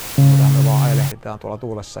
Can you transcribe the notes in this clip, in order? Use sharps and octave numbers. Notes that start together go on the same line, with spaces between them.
C#3